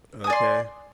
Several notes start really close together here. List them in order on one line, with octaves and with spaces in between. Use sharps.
D#6 G#5 D5 C6